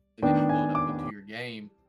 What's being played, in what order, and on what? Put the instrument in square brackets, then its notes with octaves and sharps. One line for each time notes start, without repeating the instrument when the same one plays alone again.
[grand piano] D#3 B3 D4 G5
G#5
D6